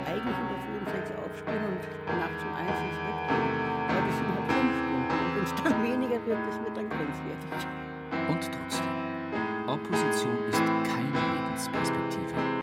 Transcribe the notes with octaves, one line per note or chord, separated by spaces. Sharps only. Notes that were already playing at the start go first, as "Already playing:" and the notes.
Already playing: C#2 C3 F#3 C#4
C#2 C3 F#3 C#4
F#2 D#3 G#3 D#4 A4
F#2 D#3 G#3 D#4 A4
E2 D#3 G#3
E2 D#3 G#3
E2 C3 D#3 A3
E2 C3 D#3 A3
E2 C#3 E3 C4
E2 C#3 E3 C4
A2 G#3 D#4
A2 G#3 D#4
D#2 D#3 F#3 C4
D#2 D#3 F#3 C4
F#2 E3 C4 E4
F#2 E3 C4 E4
A2 G#3 D#4 G#4
A2 G#3 D#4 G#4
A2 E3 C4 E4
A2 E3 C4 E4
C3 E3 G#3 C4
C3 E3 G#3 C4